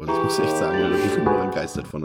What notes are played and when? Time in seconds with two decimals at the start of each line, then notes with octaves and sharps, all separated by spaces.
0.07 E3 G4 G#4 A#5 C#6
0.37 D#2
0.74 D2 A6 F#7
1.26 F#4 G#4 B4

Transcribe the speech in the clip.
Also ich muss echt sagen, da bin ich immer noch entgeistert von.